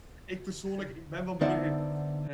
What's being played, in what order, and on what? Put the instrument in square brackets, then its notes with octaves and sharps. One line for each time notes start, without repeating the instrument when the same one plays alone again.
[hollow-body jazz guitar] D3 B3 D#4 C5 D5 E5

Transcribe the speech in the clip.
Ik persoonlijk, ik ben van Brugge.